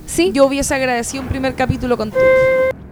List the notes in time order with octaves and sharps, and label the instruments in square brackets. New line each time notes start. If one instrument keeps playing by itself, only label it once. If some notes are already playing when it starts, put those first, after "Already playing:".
[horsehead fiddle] C5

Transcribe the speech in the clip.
Sí. Yo hubiese agradecido un primer capítulo con Tuti.